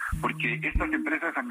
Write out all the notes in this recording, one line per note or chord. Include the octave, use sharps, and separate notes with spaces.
D#3
D#4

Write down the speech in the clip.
porque estas empresas,